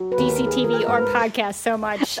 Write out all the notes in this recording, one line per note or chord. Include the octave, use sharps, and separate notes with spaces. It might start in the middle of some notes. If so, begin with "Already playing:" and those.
Already playing: F#3
B4
D#2
A#4
D#3
G#4
F3 A#4
A#4
G#2
B4